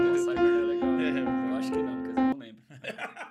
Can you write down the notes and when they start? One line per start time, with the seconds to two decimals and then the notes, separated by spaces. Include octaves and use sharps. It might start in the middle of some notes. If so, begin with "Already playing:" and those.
Already playing: F4
0.36 F4
0.82 C4
1.26 C4
1.72 A4
2.17 C4